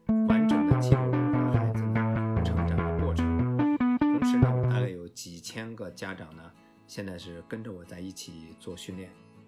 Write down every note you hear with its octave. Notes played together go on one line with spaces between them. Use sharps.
A3
A3
D4
B2
B2
D4
B2
A2
A2
A2
A2
E2
E2
E2
E2
B3
B2
D4
B3
D4
B3
B2
B2